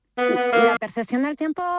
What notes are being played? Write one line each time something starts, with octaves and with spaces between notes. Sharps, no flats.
B3
B3
A#3